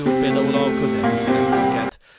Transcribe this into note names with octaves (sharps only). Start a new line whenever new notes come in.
C3 C4
A3
A3
A#2 A#3
C3 C4
G3 G4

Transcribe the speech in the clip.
hogy például a közelti szereplőket